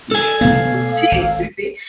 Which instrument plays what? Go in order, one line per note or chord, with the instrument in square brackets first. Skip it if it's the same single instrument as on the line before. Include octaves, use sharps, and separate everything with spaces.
[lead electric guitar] A4 G#5
[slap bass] B2 A3 B3 [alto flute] F5
[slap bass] G#1